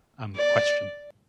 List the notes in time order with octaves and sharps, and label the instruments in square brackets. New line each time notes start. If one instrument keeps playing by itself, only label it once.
[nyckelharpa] D5